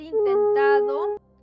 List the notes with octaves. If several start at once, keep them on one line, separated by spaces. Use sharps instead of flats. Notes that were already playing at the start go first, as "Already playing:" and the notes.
A4
G#4
G4
G#4